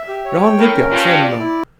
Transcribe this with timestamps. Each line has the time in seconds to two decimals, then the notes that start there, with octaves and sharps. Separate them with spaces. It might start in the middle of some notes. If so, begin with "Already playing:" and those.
Already playing: E5
0.08 G4
0.25 C#5
0.42 G5
0.58 A2 A#4
0.74 C#4
0.91 G2 F4
1.07 D5
1.24 D5
1.39 E4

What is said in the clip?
然后你得表现的